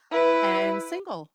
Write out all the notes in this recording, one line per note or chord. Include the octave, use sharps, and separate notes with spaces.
E4 B4